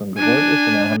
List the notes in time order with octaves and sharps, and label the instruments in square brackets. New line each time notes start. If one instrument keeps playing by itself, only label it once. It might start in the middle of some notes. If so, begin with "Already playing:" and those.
[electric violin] D4 G#5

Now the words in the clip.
und gewollt ist. Und dann haben